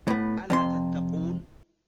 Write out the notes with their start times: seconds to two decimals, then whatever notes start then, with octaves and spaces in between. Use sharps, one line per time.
0.08 A2 B3
0.50 F2 C3 C6